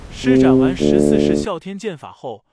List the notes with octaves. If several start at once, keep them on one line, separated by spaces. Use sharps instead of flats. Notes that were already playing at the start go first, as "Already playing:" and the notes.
C3
D2